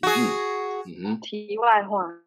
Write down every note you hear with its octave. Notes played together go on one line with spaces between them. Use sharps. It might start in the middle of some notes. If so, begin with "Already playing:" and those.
F#4 G#4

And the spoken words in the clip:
嗯嗯。题外话，